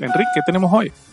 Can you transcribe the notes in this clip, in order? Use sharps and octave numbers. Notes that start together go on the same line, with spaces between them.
F#5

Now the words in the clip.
Enrique, ¿qué tenemos hoy?